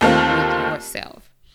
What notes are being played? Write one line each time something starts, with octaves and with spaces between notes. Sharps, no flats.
D#2 D#3 A3 C4 F4